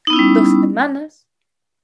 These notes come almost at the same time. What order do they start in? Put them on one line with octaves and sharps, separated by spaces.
D#4 B3 E4 C#4 G3